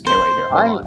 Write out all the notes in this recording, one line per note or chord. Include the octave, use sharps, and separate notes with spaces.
C5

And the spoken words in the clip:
Okay, wait here. I'm on.